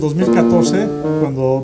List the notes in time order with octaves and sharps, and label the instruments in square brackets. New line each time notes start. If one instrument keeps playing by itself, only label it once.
[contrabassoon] B2
A#2
D3
D#3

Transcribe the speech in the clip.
2014 cuando